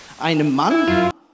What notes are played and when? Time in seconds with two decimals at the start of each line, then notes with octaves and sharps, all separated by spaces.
0.70 E4
0.88 F#2 F4